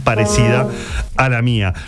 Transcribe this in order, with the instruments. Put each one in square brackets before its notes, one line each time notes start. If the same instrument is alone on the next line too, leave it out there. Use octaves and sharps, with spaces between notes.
[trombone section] A#2 G3 G#3